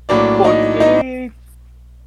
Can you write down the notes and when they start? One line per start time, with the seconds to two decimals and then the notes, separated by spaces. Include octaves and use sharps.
0.09 A2 F#3 A#3 D4 D5
0.44 D#4 D#5
0.80 D#4 D#5